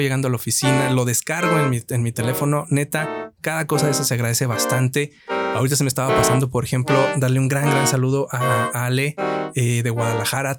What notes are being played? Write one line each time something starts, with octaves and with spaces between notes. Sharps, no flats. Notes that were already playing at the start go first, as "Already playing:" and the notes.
A3 D4 F#4
A3 D#4 A4 C5
C3 D#3 F#3
A#2 A3 D#4 F#4 A4
D#3 G3 C4
A#3 D4 G4 C5
A2 G3 C4 G4 A#4
D#3 F#3 A3 C4
D#3 G3 D4
A#3 D#4 F#4
A#3 D#4 F#4 C5
D#3 G3 C4 F#4
G3 A#3 D4 G4 A#4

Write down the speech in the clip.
llegando a la oficina, lo descargo en mi, en mi teléfono. Neta, cada cosa de eso se agradece bastante. Ahorita se me estaba pasando, por ejemplo, darle un gran, gran saludo a, a Ale eh, de Guadalajara,